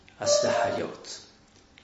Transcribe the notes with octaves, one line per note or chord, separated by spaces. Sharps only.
D5
D#5
F5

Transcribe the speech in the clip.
اصل حیات.